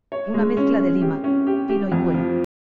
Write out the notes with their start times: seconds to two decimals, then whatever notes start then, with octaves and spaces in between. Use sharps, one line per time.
0.12 C#5
0.34 G#3
0.57 C#4
0.80 C#4
1.02 G4
1.24 C#4
1.47 G4
1.69 G4
1.92 F2
2.14 F3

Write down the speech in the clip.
una mezcla de lima, pino y cuero.